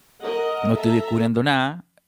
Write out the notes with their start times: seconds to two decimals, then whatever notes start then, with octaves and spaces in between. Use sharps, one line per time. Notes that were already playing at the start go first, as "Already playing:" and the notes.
0.22 A#4 D#5 F#5
0.75 A4 E5 A#5